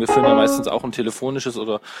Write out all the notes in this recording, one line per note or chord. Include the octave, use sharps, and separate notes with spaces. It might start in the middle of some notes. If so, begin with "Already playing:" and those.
G#4
C#4